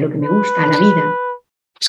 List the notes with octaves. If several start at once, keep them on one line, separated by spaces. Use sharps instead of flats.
B4